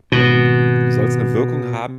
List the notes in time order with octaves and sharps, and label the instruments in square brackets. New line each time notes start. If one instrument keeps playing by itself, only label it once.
[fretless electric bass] G#1 [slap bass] B2